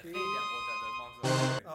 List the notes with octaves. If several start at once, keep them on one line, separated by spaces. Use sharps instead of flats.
C6 D#6
C3 D#3 C5 C#6 F#6